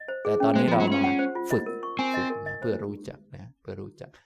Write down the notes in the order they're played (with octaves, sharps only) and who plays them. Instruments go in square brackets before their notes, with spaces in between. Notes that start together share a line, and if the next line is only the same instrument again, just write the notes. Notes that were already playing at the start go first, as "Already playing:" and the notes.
Already playing: [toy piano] D#5
C5
G#4
C#4
[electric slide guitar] G#3 [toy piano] C5
[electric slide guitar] F3
[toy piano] F4
[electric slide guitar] F#3
[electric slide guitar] C#4 [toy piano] C6
[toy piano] F#5
C5
F4
D#5
A#4
C#6
[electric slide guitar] C4 [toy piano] G#5
[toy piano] D#5
A#4
D#5
C5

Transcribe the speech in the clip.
แต่ตอนนี้เรามาฝึกฝึกนะเพื่อรู้จักนะเพื่อรู้จัก